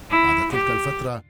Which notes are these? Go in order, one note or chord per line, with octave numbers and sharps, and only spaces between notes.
E4
G4